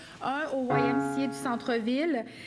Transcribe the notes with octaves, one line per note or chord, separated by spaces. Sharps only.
C#3